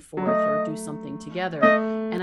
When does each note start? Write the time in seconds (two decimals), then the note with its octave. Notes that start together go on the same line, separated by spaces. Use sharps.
0.17 F#3
0.27 A3 D#5
1.62 A3 D#5